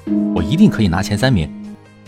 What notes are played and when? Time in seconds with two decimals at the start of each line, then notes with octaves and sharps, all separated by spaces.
0.07 G#3 D#4 E4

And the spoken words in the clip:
我一定可以拿前三名。